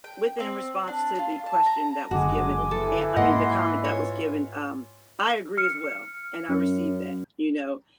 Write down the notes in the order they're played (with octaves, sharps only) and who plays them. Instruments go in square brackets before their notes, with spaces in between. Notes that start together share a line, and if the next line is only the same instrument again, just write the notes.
[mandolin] G5
C4
D4
F4
A5
A#5
[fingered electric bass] F#1 D3 [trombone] G#3 [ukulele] F#4 [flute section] G#5 D6
[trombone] E3 [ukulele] A4
[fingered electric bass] G#2 A#3 [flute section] E4 C6 [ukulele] A#4 D#5 F#5
[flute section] F4 [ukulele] C#5
[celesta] F6 C#7
[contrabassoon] F#2